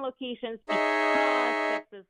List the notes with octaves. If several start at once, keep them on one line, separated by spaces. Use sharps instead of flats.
D#4 G#4 C#5 D#5 E5